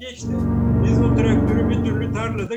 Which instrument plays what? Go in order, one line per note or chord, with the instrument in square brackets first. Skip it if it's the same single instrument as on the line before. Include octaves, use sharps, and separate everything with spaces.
[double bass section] F#1 C#2 F#2 A#2 D3 A#3